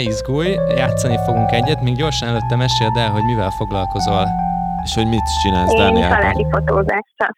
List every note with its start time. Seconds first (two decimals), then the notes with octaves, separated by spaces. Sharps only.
0.06 A#1 C5
0.46 E3 D5
0.58 C#5
0.70 D5
0.84 G#2 D#5
1.11 F#5
1.25 A#1 F#5
1.37 G5
1.63 B2 G#5
2.03 B1 G#5
2.36 G#5
2.42 B2 A5
2.71 A5
2.81 B1 A#5
3.21 G1 A5
3.47 G#5
3.61 G1
3.74 G5
3.99 F3 F#5
4.39 G1 G5
4.78 D2 G#5
4.92 G5
4.99 G#5
5.18 D2 A5
5.37 A5
5.57 D2 A5
5.83 G5
5.97 D2
6.36 D#3 C5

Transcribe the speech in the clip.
izgulj, játszani fogunk egyet, még gyorsan előtte meséld el, hogy mivel foglalkozol. És hogy mit csinálsz Én Dániában? családi fotózással